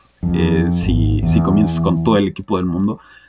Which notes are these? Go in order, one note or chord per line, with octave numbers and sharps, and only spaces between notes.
F2
G#1
E2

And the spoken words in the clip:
eh, si, si comienzas con todo el equipo del mundo